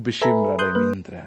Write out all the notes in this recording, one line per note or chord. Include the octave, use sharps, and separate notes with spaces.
A4 B4 E5 G#5 A#5 B5
C6 D#6 F#6 G6
A#3 B4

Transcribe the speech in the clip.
bekymra dig mindre.